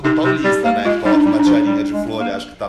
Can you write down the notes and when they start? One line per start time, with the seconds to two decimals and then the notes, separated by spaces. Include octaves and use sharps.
0.04 C3 D#4
0.24 C3
0.44 G3 G4
0.65 A#3
0.85 G#3 F4
1.05 G3 D#4
1.12 D4
1.25 G3
1.39 D4
1.46 F3
1.66 G3
1.93 G#3
2.20 A#3